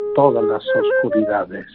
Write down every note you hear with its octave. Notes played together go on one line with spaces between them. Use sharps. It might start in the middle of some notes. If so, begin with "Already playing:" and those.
Already playing: G#4
G#4
C5
G#4
C5
D5
D#5